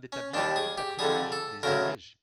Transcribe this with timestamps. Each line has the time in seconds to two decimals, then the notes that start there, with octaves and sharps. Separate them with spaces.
0.12 C#4
0.34 D#2 D#3 G3 D4
0.56 G#4
0.78 G4
0.99 F2 D3 G3 G#4
1.32 A4
1.63 D2 C#3 F#3 A#4